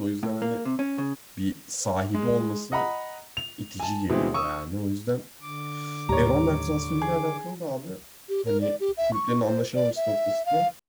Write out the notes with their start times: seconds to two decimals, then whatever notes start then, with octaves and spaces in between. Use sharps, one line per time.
0.23 A2
0.42 A#3
0.65 C3
0.79 C#4
0.98 C#3
2.14 G#3
2.72 D#5 F#5 A#5 B5
3.37 F7
3.80 G#5 A5
4.10 B2 E3 G3 G#3 C4 G4
4.34 C#6 D#6 E6
5.41 D3 D6
6.09 D#2 A2 G3 A3 C#5 A#5
7.02 G#4
8.29 G4
8.46 A#4
8.61 D5
8.80 G4
8.97 E5
9.14 C#6
9.45 C5
9.75 D5
9.96 E5
10.46 F5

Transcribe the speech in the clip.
O yüzden hani bir sahibi olması itici geliyor yani. O yüzden Evander transferiyle alakalı da abi hani kulüplerin anlaşamaması noktasında